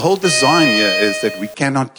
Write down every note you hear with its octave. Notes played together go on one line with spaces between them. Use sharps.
D#5